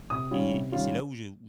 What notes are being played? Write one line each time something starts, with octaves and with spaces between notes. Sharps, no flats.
C3 D#6
D#3 G3 C#4 F4
C3
D#3 G3 C#4 F4